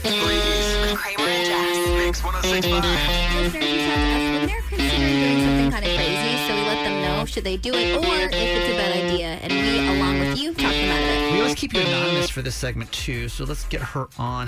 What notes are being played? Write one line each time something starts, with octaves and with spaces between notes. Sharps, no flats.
A3
G#3
D3
F3
F#3
F3
F3
D3
F3
D3
C#3
D3
C#3
F3
D3
F3
F#3
F3
C#3
C#3
D3
F#3
F3